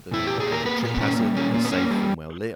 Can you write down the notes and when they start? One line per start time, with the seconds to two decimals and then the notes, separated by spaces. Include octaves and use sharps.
0.11 A#2 E4
0.27 A#2 G4
0.40 G#4
0.47 A#3
0.52 A#4
0.65 A#3 B4
0.83 A#2
0.94 B3
1.01 A#3 C#4
1.19 G3
1.36 A#2 C#4
1.54 A#3
1.65 B3
1.72 A#3 C#4
1.91 G3